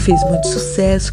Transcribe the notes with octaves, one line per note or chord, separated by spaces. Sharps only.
G5
C#5
E5
F#4
B4